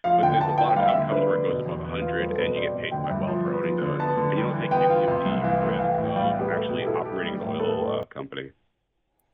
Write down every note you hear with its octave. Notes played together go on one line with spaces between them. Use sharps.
F3 F5
D3 G5
B3 A5
E4 G5
G3 F5
E5
D3
D4 B4
D3
B2
E2
B3
F4
G3 B4
A4
B2 B4
C4 D5
B2
D3 G5
G2 E5
F3
B3
F3
D3
B3 A5
D3
G3
E3
B3 G5
F4
C3
C2
E3 F5
A3
E3 F5
G5
A2
G5
G3 F5
E5
B3
G4
A3 A4
B2
G4
E4 A4
G4
G3
A2
B3 A4
A2